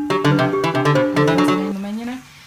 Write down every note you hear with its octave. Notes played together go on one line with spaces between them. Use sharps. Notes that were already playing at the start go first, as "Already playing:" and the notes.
Already playing: D4
F#3 G4
D3
B4
C3
G4
E3
C3 D4
D3
B2 C5
D3 A4
E3
F#3 D4
F#3